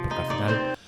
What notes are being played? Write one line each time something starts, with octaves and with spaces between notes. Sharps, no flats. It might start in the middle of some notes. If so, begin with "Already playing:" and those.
Already playing: C3 F3
D#4
D#4 D5
C4 C5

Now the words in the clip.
Porque al final